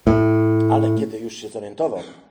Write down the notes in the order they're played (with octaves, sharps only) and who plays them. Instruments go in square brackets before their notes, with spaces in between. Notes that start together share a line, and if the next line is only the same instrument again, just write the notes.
[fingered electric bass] A2